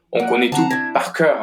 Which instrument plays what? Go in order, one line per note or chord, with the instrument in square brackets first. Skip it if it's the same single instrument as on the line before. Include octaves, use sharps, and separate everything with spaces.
[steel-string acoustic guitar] A#3 [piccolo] F#5
[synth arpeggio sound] D3 C4 [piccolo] F#5 [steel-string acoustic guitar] A5 A#5
[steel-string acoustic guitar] D4 E4 [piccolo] G#6 [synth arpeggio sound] A#6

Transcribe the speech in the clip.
On connaît tout par cœur.